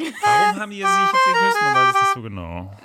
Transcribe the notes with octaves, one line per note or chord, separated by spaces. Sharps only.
G#4 G#5
G4 G5
C5 C6
A#4 A#5
G#4 G#5
G4 G5
G4 G5